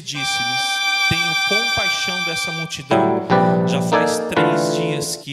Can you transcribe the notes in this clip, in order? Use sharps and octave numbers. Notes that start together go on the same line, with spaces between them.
G5 D6
A2 F#3 G3 E4
A#1 C3 G3 B4 D5
A#3 D#4 A4 D5 G#5
D3 E3 A3 F4 B4